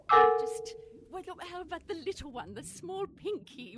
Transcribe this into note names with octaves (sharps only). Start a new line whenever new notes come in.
A4 A#4 F#5 G#5 D6 E6